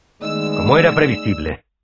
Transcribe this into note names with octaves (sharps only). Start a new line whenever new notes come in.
D#3 G#3 A3 B3 D#4 D5 D#5 E6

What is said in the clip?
Como era previsible,